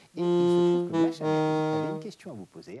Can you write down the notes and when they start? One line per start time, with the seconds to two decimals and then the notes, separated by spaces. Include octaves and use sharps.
0.17 F3
0.92 E3
1.18 D#3